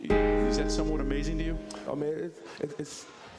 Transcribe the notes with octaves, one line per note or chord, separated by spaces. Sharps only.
E1 G#3 D#4 G4 G#4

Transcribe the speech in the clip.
Is that somewhat amazing to you? I mean, it's, it's,